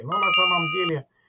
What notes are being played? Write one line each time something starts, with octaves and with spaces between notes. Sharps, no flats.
D#6
D7
F7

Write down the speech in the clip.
Но на самом деле